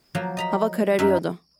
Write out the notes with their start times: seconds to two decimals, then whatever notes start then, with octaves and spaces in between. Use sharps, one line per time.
0.15 F3 F#3 A#3
0.37 D#5 A#5 B5
0.99 F#2 D#4 D#5 E5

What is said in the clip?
Hava kararıyordu.